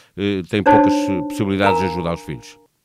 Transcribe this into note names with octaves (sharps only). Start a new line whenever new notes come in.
D4 D#4 F#4 C5 C#5 A5
A#4 F5 G#5 A#5